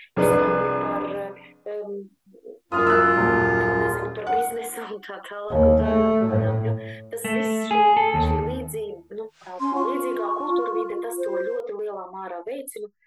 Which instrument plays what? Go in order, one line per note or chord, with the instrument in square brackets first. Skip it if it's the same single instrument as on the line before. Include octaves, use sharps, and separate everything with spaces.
[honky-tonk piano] C2 F2 D4 G#4 B4 F#6
[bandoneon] F#2 F4 [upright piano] D#6 F6
[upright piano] E6 F#6
D#1
F#5
[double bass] D#2
A3
A2
[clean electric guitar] A3
G#4
A4
D#2
[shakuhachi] C#4 [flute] C6
[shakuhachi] F4 [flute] C#6
[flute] C5